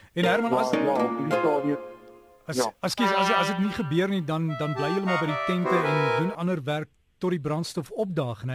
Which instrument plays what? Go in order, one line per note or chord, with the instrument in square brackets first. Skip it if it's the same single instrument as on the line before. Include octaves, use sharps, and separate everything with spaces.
[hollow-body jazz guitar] A#4 F5
G#3 C#4 D#4 A#4 D5
A#2 A#3
F4 G#4 C5 F5
[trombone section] G3
[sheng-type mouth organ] E5
G4 A5
D#5 F5 F#5 A#5 C#6
D5 E5
B3 E4 F#4 G4 C5
A#4 B4 E5 G#5